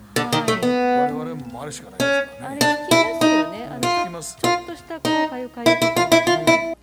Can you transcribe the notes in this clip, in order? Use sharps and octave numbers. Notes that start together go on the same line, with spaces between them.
D3
D#3
A3
B3
C#4
D4
E4
D#4
F4
F4
D#4
E4
E4
F4
E4
F4
E4